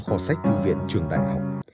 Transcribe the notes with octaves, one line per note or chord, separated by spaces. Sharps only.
F#2
C#3 G3 C#4
F#2
C#3 G3 C#4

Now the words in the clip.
kho sách thư viện trường đại học,